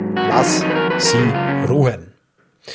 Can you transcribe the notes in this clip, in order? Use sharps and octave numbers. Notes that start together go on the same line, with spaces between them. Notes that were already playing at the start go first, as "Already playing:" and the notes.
Already playing: G#2 F#3
F#4
F2 D#3 F#3 F4
D#4
D#4
B4
A#4
B4
A#4
F#2 C#3 G#4
F4
C#4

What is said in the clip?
lass sie ruhen.